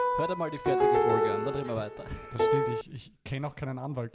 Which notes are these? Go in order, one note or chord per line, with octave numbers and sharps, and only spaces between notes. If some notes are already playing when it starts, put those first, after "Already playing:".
Already playing: B4
F#4
G#4
A4
A4
A4